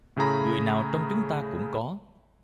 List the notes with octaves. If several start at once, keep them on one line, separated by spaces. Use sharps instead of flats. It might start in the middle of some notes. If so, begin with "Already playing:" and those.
A2 C#3 A3 G#4 A#5 B5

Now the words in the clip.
người nào trong chúng ta cũng có.